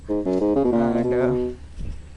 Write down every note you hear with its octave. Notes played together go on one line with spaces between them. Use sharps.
G#2
F#2
G#2
C#3
B2
A#2
A#2
B2